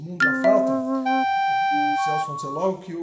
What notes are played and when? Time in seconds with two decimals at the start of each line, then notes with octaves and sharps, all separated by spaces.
0.20 C4 F6 A6
0.44 E5
1.06 G5
1.25 F#5
1.71 D4
1.97 C#6